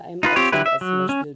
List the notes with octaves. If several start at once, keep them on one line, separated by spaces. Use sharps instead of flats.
D#4 F4 B4
C4 F4 G4 C#5
D3 F#3 E4 G4 B4
E5
F#3
C#4